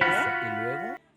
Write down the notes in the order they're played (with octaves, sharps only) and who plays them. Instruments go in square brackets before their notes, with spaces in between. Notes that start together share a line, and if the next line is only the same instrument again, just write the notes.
[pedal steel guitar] F4 F#4 F#5 B5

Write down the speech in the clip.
dice- ¿Y luego?